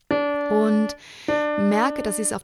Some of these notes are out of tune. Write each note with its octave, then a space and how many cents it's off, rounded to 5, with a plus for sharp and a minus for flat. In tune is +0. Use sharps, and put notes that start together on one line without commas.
D4 -25
D4 +20